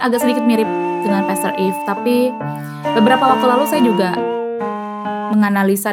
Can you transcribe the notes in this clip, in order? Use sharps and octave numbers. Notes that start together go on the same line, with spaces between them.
A#5
D4 A5
F3
D4
D4
A3
D3
D4 A#5
A3
F3
A#3
G#3 C6
G#3